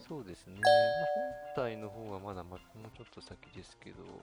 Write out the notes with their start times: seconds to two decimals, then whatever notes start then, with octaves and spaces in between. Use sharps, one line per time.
0.63 D5 F#5 G#6